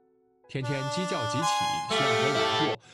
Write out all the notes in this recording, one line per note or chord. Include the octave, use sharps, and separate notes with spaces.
D4
G#5 C6
A3 G4 F5
E4 A4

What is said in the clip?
天天鸡叫即起，需要和懒惰